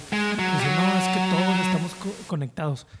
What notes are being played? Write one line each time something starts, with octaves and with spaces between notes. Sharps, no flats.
G#3
F#3
G3
F#3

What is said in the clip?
Entonces dice, no, es que todos estamos co- conectados.